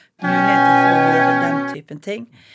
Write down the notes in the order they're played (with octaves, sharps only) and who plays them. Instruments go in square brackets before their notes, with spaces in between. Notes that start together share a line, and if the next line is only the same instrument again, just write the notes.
[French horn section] B2 [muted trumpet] C#4 [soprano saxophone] G5 [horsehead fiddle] G#5